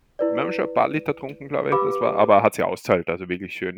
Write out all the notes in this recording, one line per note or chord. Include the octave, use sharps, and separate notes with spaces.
E4 B4 D5
G4 B4 F5 B5 D6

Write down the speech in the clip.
wir haben schon ein paar Liter getrunken, glaube ich. Das war, aber hat sich auszahlt, also wirklich schön.